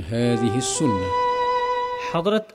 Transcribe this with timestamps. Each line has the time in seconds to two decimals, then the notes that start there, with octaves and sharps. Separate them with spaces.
0.22 G4
0.80 B4 B5